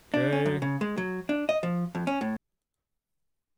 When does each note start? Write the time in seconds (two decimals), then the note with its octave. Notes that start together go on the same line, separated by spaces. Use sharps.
0.14 D4
0.32 C#4
0.46 F#2
0.62 C#3
0.81 G#3
0.97 F#3
1.29 D4
1.49 D#5
1.63 F3
1.95 F2
2.07 C#4
2.21 A2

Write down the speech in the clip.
okay.